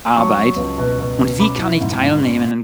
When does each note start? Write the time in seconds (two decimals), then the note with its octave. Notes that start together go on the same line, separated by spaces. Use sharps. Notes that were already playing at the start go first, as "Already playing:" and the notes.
0.16 F#3 A5 C#6
0.37 F#3
0.56 C#2
0.78 B2
0.98 B2
1.18 B2
1.39 C#4 B5 D6
1.60 E4
1.81 G#2
2.01 G#2
2.21 C#4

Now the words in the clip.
Arbeit? Und wie kann ich teilnehmen in